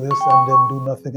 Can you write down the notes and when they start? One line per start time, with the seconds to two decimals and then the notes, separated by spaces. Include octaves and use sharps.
0.11 C#6
0.21 G5
0.30 C#6